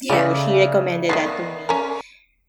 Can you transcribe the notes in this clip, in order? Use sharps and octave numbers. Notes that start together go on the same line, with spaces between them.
C#3 A3 C#4 D5 E5
D#3 F#3 B3 C7
C#4 A#4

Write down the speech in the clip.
So, Yeah. she recommended that to me.